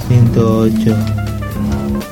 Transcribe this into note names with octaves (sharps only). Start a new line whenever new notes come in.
G#2
G3 F4
A3
G#2
C#2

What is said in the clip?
ciento ocho.